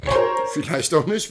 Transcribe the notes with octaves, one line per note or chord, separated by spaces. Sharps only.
A#4 C5 C#5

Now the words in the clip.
Vielleicht auch nicht.